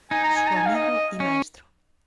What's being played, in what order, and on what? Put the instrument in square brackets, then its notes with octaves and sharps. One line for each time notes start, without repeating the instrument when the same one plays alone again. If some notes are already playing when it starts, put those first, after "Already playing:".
[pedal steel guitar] D#4 [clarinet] G#5
[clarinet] A#5
G#5
A#5
G#5
F5
D#5
[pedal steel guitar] C#4 [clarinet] C#5